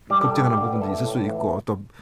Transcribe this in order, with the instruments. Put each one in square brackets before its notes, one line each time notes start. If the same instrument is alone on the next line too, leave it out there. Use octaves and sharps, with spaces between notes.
[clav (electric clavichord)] G3 G4
A4
G2 G4
D3
B4
A3 A4
A2
E3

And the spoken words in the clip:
걱정하는 부분도 있을 수 있고 또